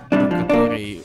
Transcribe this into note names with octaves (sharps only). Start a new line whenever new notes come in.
C3 G3 D4
F3
A#3 D4